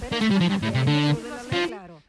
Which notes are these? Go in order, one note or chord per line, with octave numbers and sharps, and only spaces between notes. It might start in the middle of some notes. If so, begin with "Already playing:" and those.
A#3
A3
G3
F3
G2
A2
C3
D3
F3